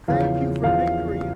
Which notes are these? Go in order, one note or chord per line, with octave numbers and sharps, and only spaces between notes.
E2 C#3 F3 F5
E2 C#3 F3 F5